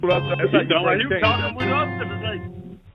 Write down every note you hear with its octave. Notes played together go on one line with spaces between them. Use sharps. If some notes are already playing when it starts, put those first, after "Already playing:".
C#2 C#3 C5
G2 G#3 A#4 C#5
G#2 C3 F3 F#3 F4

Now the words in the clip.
what I'm saying. That's how Don't you talking with us today?